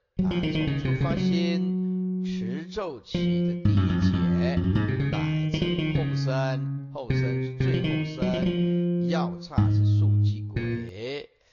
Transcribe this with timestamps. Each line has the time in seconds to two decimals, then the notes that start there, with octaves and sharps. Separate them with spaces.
0.19 F#3
0.31 F3
0.43 D#3
0.55 D#3
0.67 C#3
0.85 C3
1.01 C#3
1.10 G#3
1.17 F#3
3.14 F3
3.65 G#2
3.77 F#2
3.89 F2
4.01 F#2
4.13 F2
4.57 F2
4.64 F#2
4.75 G#2
4.88 C3
5.00 C#3
5.12 D#3
5.54 D#3
5.62 F3
5.78 D#3
5.95 C#3
7.10 C3
7.60 C3
7.74 F3
7.84 D#3
8.22 F#3
8.33 F3
8.42 F#3
8.46 F3
9.58 G#2
10.56 A#2